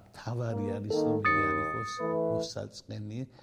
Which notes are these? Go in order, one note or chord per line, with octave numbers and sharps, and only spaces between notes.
A#3
D#3 A#3 A4
D#2 D#6 A6 C#7
E3 A3 B4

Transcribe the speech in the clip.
თავარი არის, რომ იგი არ იყოს მოსაწყენი